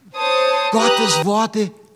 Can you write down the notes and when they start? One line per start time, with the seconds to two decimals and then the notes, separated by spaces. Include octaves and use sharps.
0.17 C5 C#5 A5 D#6
0.77 G4 B4 A#5 D#6 F#6